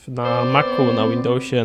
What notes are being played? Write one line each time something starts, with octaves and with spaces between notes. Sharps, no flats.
B3 C4 C5 D5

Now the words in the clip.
na Macu, na Windowsie,